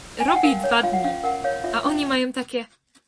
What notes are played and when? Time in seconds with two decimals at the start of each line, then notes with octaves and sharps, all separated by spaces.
0.20 G#5
0.28 G5
0.36 F#5
0.43 A#4 F5
0.64 C#5
0.83 F4 F5
0.93 F#5
1.04 C#4 F5
1.24 A#4 F#5
1.44 C#5 F5
1.64 F4 E5
1.84 C#4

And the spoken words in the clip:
robi dwa dni, a oni mają takie